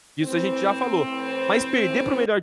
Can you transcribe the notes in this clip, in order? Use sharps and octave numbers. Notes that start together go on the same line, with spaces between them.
A2 E3 C4
A2 E3
A2 E3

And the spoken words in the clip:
Isso a gente já falou. Mas perder para o melhor